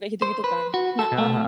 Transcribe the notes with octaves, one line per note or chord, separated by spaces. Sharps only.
C5
B4
F#4
A4
A3